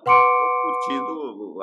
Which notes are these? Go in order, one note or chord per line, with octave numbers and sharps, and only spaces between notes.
B4 F#5 C6 D6 C#7 D7